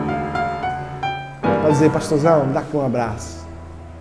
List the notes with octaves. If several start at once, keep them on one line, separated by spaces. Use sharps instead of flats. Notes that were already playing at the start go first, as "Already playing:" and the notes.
Already playing: E1 D2 D3
F5
F5
F#5
G5
G#1 G2 E3 G3 A#3 G#5
A5
F#5